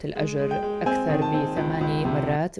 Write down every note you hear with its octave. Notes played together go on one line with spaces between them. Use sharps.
G#3
G#3
G5
G#3
C4 G#5
D#3
A5
C4
C#2
C#2
C3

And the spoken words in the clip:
الأجر أكثر بثماني مرات